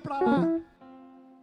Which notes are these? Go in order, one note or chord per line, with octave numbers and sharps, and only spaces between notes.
F#4
A#3
C#4
F3
E4